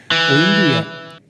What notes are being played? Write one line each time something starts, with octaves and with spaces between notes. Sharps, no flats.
E3